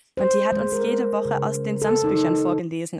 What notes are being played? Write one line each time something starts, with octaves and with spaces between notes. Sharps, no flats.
C5
G#3
A#4
C#3
A4
D#4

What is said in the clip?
Und die hat uns jede Woche aus den Samsbüchern vorgelesen.